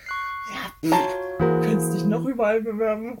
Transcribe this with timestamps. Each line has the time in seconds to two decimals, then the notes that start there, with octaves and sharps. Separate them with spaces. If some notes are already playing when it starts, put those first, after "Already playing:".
0.06 C#6 F#6 C7
0.92 F4 F#4 C#5 A5 A#5
1.40 E3 A#3 F#4 G#4 A#4 C5